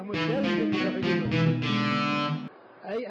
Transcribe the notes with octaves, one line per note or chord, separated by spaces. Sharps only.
E3 D#4
G#3
F3
D#4
F#3
B3
F3 G#3
B2
E3
B3
D3
G#3
B3
B3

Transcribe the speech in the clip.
مستلزم لتوحيد الألوهية. أي